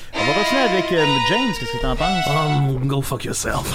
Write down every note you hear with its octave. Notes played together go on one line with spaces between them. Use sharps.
E4 F4 D#5
B4 A#5
A#4
E5 F#5